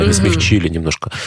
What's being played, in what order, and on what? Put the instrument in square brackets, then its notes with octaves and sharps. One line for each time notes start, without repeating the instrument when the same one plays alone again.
[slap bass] F2 A2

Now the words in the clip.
Они Мгм. смягчили немножко.